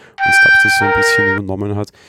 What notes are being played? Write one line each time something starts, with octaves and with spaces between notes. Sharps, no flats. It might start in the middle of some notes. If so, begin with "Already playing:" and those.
G5
A#4